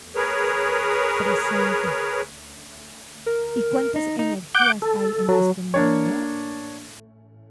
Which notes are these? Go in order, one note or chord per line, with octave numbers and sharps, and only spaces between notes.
G#4 A#4 B4 C#5
A#4
D#4
D#4
F#5 D6 G6
A4
F#3
A#3 D4 C#5